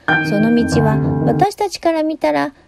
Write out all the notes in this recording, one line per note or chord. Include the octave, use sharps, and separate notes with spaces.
D#3 G5 G6
D#3
D#3
F2
D2
C3
D2
D#3